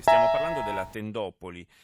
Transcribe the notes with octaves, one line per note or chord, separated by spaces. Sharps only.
E5 G#5 A#5